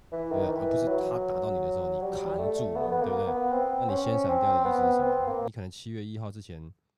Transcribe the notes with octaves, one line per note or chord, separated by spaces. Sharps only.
E3
D#3
E3
F#3
G3
A3
B3
B3
A#3
B3
C4
C#4
C4
B3
C4
A#3